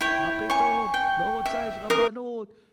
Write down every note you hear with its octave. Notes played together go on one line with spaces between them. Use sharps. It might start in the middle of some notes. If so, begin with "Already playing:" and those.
E4 C#5 G5
G#5 C#6
G5
E5
A#4 D#6